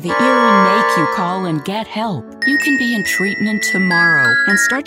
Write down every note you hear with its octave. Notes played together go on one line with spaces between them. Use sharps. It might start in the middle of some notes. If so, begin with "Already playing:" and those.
A#4 C5 D5 G#5 B5 C#6
A#6
E7
B6
B6
G#6
F6
A#6